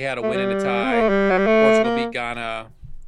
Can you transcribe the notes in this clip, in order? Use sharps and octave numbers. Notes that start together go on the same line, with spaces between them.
A3
G3
C4
A#3
A3
G3
F#3
G3
A3
A#3